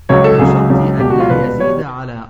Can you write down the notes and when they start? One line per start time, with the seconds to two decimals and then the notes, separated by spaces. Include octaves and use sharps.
0.09 C#2 C#3 F#3 C#5
0.24 A4
0.39 C#2 C#3 F#3 G#4
0.70 C#2 C#3 F#3
0.99 C#2 B2 G3 G4
1.10 F#4
1.20 F4
1.30 C#2 B2 G3 B4
1.60 B2 G3 C#5